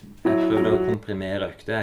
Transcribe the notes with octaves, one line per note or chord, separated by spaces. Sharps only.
F#3 E4
F#3
E4
F#4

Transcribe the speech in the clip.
jeg prøvde å komprimere økter.